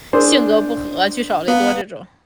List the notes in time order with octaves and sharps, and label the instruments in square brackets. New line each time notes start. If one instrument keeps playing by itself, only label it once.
[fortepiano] D4 G#4 C5 [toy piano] E4 A#4 C6
[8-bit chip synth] B3 [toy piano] B4 F5 A#5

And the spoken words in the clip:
性格不合、聚少离多这种。